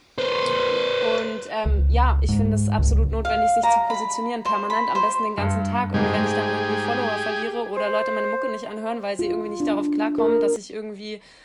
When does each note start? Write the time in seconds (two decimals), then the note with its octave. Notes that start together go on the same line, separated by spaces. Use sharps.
0.18 B4 C5
1.66 C#2
2.29 G#2
2.79 C#2
3.25 F5
3.63 A#5
3.90 B5
4.45 C5
4.70 B5
4.95 C5
5.38 G2
5.94 G#2 G#3 A3 G4 G#4
7.77 C5
9.19 F4
9.60 D4
10.18 A#4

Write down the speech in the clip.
Mhm. Und ähm, ja, ich finde es absolut notwendig, sich zu positionieren, permanent, am besten den ganzen Tag. Und wenn ich dann irgendwie Follower verliere oder Leute meine Mucke nicht anhören, weil sie irgendwie nicht darauf klarkommen, dass ich irgendwie